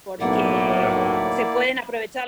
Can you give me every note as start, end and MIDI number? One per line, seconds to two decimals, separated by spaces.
0.20 1.49 35
0.20 1.49 45
0.20 1.62 58
0.20 1.62 64
0.20 1.62 74
0.20 1.61 78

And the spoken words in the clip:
porque Claro, se pueden aprovechar